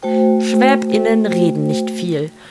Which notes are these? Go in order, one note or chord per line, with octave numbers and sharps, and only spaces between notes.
A3 F#4 C5 G5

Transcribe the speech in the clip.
Schwäbinnen reden nicht viel